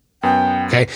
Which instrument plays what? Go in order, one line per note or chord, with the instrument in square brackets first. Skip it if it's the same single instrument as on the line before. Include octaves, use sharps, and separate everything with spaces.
[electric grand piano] F#2 B3 [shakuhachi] G5